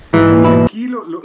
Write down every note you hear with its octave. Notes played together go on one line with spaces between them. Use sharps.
G#2 E3
A#2
B2 E4